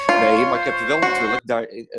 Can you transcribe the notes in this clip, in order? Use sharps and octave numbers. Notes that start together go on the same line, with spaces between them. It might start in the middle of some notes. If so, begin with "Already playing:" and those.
Already playing: C#5
F4
C5
F#4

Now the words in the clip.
Nee, maar ik heb wel natuurlijk, daar